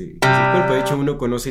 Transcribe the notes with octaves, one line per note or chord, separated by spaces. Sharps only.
C3 G3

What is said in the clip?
eh, que es el cuerpo. De hecho, uno conoce